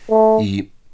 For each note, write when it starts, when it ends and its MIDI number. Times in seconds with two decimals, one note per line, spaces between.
0.10 0.39 57